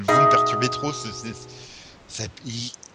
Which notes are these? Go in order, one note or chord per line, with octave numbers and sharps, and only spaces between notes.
B2 D#4 G#4 D#5 E5